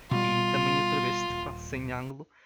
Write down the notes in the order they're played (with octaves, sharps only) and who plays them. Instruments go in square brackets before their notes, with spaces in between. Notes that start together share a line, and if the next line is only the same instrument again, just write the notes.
[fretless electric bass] B2 G3 [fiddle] F4
[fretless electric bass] D#1